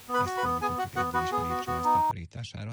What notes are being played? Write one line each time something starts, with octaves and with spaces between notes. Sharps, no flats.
B3
B4 B5
F#4
B4 B5
B3
B3 G#4 G#5
F#4 F#5
B3 F#4 F#5
B3 F#4 B4
B3 G#4
F#4
B3 F#4
D#4